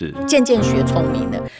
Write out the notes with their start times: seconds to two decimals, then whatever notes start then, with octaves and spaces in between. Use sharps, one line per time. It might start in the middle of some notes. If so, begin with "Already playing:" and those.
0.14 C#4
0.56 F1 C3 A#3 C4